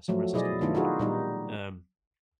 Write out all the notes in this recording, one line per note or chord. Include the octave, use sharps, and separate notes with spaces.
F3 F#3 A3
B2 F#3 E4 G#4 D5 D#5
D#3 A3 B3 D4 E4 F4
D#4 F4 F#4 G#4
A#2 G3 D#4